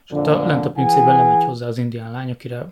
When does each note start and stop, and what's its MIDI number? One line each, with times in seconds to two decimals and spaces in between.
0.11 0.68 41
0.11 0.68 46
0.11 0.68 50
0.77 1.49 52
0.77 1.49 68
0.77 1.49 78
0.77 1.49 80